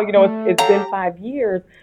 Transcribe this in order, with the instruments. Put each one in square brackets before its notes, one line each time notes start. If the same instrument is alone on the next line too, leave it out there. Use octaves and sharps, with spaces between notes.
[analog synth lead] A3
[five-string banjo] F#3 F5 [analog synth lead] G4 [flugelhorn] A4 [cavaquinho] A#5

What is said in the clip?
You know, it's, it's been five years.